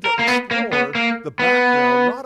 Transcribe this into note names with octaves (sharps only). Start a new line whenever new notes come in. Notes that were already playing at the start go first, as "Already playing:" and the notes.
A#4
A#3
B3
A#3
B3
A#3
B3